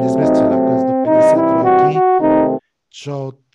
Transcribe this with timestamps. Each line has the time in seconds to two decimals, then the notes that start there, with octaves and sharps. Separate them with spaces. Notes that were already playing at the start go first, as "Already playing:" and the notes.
Already playing: C3 F#3 A3 C4
0.20 D#4
0.49 C4
1.05 C3 E3 G3 D#4
1.35 E4
1.62 F#4
1.91 F#4
2.20 C3 D#3 A3 C4 D#4